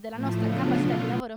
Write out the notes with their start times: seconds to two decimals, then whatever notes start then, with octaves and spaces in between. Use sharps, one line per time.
0.12 A2 F3 A3
0.42 C#3 F#3 B3 D4 F4
0.74 B2 A3 F4